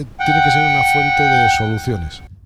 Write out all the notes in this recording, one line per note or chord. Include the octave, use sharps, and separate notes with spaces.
F#5 G5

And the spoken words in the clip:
tiene que ser una fuente de soluciones.